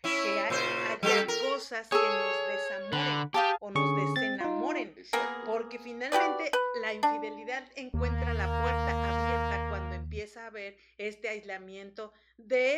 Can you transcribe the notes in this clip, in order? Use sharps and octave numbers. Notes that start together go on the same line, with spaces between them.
C#4 E4
A#2 C#3 C5
G3 G4 A4
A#4
G#4 A4 C#5
D3 B4
G4 G#4 F5 A5
D3 C#4 G#4 C#6
C4 A6
D#4 F4
A#3 B3 G#4 A#4
F#4 G4 B4 D5
B4
D4
D#2 A#3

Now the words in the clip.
que haya cosas que nos desamoren o nos desenamoren. Exacto. Porque finalmente la infidelidad encuentra la puerta abierta cuando empieza a ver este aislamiento de